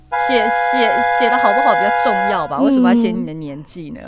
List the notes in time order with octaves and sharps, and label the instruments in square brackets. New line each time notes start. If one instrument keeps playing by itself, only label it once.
[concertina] B4 F5 G#5